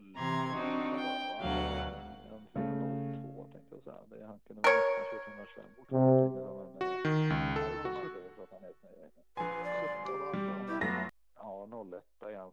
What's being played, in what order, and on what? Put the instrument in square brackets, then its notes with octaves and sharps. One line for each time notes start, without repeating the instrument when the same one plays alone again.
[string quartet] C3 E3 G4 A#5 C6 G#6
C4 D4 D#4 F#4
G5
D2 B2 D3 F#3 F5 F#5
[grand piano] C#3 A3
[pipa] A#4 C#5
[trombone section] C3
[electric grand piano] F#4
D#3
C#2
A4
F#4
[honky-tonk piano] A#1 G#5 [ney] B4 [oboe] C6
[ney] D5
[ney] G4 [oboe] D6
[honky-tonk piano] G3
[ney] E4 [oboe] G4
[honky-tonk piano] F#2 A3 A#6 [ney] B3 [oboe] F4